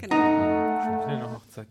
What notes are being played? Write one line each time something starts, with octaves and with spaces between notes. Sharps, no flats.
A3 D#4 F#5 A#5